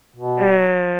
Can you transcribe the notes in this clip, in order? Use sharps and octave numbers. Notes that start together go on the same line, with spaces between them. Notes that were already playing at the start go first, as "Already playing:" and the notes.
B2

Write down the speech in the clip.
Uh,